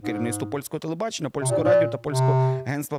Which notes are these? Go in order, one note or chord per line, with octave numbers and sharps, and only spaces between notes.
G#2
C3
A#2
G#2
A#2
C3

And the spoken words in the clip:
керівництво польського телебачення, польського радіо та польського агентства